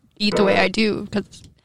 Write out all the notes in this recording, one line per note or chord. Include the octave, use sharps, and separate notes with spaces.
F3 A#3 D#4 A4 B4
B4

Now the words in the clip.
eat the way I do because